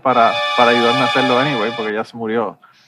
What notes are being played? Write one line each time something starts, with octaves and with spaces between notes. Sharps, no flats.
D5 F#5 G#5 D6 D#6 A6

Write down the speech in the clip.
para, para ayudarme a hacerlo anyway, porque ya se murió